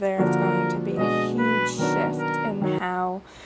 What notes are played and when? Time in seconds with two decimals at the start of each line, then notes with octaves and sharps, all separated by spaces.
0.18 D3 F3 A#3 D4 F#4 A#4
0.98 B2 G#3 D4 F#4 D#5
1.39 B4
1.79 D#3 F#3 B3 D4 F#4 A#4
2.19 A#4
2.61 D#3 F#3